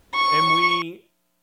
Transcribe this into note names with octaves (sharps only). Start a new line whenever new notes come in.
C#6